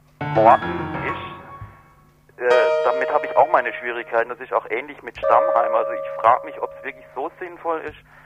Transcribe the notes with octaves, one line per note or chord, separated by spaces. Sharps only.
D3
A2
G#6
F2
D#3
F#1
C#6
A#4 D#5
C#5 D#5 D6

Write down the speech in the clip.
Morden ist, äh, damit habe ich auch meine Schwierigkeiten. Das ist auch ähnlich mit Stammheim. Also ich frage mich, ob es wirklich so sinnvoll ist,